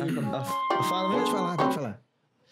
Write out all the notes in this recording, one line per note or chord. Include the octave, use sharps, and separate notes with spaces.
C#4
C6
D#4 F4 G4 D5
B3 D4 G#4
D2 F#3 C4 G4 B4 C#5